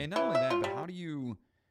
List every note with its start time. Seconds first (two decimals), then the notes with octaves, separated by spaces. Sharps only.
0.16 E3
0.35 E5
0.50 F4
0.64 G3